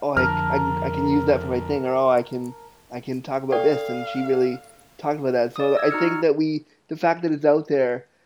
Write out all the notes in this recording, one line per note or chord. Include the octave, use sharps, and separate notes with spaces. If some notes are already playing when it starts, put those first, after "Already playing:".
F2 D3 A#4 A5 F6
A4 D5 F5 G5
D5 D#6
D#5 E6 G#6
D#4 F#4 F6 C#7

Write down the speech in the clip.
Oh i, I, I can use that for my thing or oh i can i can talk about this and she really talked about that. So i think that we the fact that it's out there